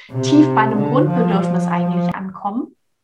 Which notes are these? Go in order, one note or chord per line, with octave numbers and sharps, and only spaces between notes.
C3
D3
F3
F3